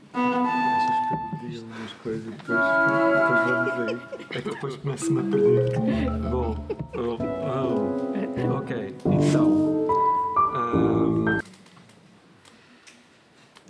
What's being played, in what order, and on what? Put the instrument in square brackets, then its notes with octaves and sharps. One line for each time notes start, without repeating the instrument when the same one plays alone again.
[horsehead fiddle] B3
A5
[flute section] C#4 E4 F6
[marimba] E4
G3
G#4
B2
C5
A3
D#2
E6
D#2
A#5
[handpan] B3 C#4 B4 E5
C4 C#4 F4 G#4 B4
B2 G#3 C4 F#4 B4
[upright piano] G1
D#4
A4
B5
D6
A1
G6